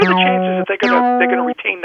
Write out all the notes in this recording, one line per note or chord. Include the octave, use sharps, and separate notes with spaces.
F#3
B3